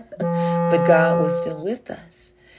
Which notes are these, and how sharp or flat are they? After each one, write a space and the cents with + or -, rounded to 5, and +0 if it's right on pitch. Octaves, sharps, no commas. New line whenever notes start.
F3 -40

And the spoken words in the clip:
but God was still with us.